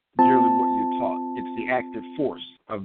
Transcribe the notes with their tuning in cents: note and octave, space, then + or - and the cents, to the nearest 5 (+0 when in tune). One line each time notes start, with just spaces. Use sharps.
C4 -20 F4 +0 A5 +0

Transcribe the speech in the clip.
generally what you're taught. It's the active force of